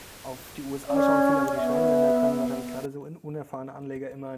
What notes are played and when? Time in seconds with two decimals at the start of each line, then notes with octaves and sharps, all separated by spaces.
0.89 C#4 D5
1.57 B3 E5